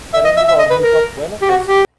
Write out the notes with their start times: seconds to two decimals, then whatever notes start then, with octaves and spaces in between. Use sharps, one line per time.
0.14 E5
0.25 D#5
0.37 E5
0.48 E5
0.59 D#5
0.71 B4
0.82 A#4
1.42 G4
1.50 F#4
1.67 G4